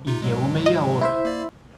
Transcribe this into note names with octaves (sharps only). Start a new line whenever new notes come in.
C3 D#4 F4
G#2 F#3 G#3
D#5
E4 C5 E5
A#3 D5